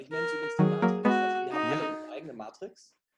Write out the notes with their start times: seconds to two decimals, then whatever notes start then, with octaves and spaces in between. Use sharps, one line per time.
0.12 A#4
0.58 D#3 F#3 G#4
0.82 F#3 A#3
1.05 G#3 B3 F#4
1.51 D#4